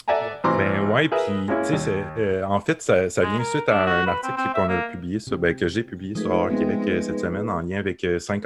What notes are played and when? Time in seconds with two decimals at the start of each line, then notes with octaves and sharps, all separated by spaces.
0.08 A4 D5 E5 F#5 G#5 A#5
0.44 A1 E3 C4 A#5 C6 D6
1.12 G#4 A#4 B4 E5
1.48 G#3 A#3 C#4 E4
1.73 D#2
3.22 G#3
3.39 A#4
3.70 D4
3.87 F#4
4.06 B4
4.23 C4
4.37 C4
4.54 E5
4.69 A#3
5.27 C3 C4
6.15 F3 G#3 A3 D#4 G#4 B4
6.50 G#3 B3 C4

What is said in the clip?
voilà. Ben ouais, puis tu sais, euh, en fait, ça, vient suite à un article qu'on a publié ben, que j'ai publié sur Horror Québec cette semaine en lien avec cinq